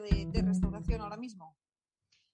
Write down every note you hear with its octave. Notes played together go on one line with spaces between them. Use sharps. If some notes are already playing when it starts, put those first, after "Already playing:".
E3
F#3
E3
E3